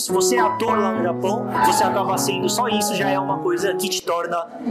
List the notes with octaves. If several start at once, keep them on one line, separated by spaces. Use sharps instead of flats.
F#3
A2 B5
A3
B2
G#3
G#3 B5
A5
G#5
A5
B2
C#3
G#3
G#3 G#5
C#3
D#3
F#3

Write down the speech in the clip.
Se você é ator lá no Japão, você acaba sendo só isso já é uma coisa que te torna